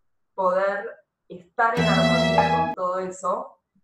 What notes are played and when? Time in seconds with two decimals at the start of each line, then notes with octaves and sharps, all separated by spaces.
1.77 E2 A#3 E5
2.38 G#5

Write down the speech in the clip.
poder estar en armonía con todo eso.